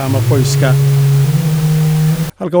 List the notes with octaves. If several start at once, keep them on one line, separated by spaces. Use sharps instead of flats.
A2
B2
C#3
D#3
E3
D#3
E3